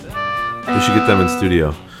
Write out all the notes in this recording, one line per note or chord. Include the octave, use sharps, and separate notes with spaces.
D5
B3 E6